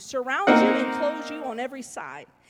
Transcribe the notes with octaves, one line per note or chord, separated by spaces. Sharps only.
A#3 C4 D#4 A#4 F#5